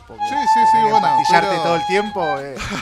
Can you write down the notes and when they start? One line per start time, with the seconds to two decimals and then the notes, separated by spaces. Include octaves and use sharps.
0.21 G#5
0.36 A5
0.83 A5
0.94 G#5
1.06 A5
1.17 G#5
1.25 A5
1.33 G#5
2.22 G5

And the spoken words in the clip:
Porque Sí, sí, sí, bueno, pero- todo el tiempo es